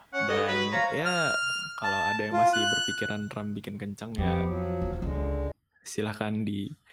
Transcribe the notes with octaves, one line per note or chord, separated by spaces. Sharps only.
C#4 F#5
G2 A4 D#5
F#3 B4
C5 C#5 F5 A#5
F6
A5
F4
F#6
F2 B3 C4 G4
F3 F#3
D#1 D#3
C#2 D3 G#3